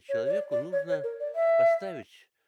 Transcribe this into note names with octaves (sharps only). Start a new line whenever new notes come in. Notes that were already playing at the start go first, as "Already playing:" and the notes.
C#5
C#5
D5
D5
C#5
C#5
A#4
D5
E5